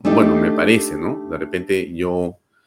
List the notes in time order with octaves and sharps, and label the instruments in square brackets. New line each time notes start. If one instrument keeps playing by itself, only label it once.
[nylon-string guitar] A3 D4 D#4 G4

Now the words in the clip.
Bueno, me parece, ¿no? De repente yo